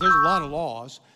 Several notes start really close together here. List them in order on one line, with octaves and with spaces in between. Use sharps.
E6 G6 C#6